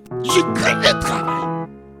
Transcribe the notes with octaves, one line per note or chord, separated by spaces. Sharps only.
B2
E3 C6 E6
A2
F#6
E3 E6 G6
E3 D#6 F#6
E3 D#6
E6
E3 B5 D#6
E3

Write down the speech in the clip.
Je crée un travail.